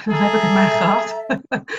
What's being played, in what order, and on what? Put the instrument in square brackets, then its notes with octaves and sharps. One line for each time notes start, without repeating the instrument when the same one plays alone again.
[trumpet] G#4 [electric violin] A4 [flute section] E5 [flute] A#5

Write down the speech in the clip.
Dan heb ik het maar gehad.